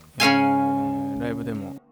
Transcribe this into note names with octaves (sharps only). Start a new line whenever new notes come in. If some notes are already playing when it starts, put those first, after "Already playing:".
C#3 C#4 F5 G#5